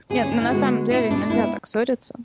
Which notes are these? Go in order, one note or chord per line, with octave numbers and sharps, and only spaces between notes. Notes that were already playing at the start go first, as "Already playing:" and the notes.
D2 G#4
C#4
D4
E4
D3 G#3 B3 F#4
B2 E4
D4
G#3 B3 E4